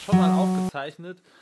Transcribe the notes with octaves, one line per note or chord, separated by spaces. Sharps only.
F#3